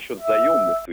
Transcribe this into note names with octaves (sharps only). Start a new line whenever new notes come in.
E5